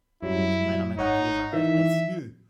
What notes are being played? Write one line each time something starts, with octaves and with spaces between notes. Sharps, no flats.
F#2 F#3 G3 E4
G#1 D#4 C#5 F#5
D#3 E3 E5